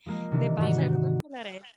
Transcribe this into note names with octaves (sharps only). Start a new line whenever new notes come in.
F3 G#3 A#3
C3 D#3 E3 D4
G#2 F#4